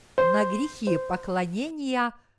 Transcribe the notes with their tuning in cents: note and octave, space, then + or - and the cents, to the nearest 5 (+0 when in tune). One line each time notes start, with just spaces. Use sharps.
C5 -5
C5 -15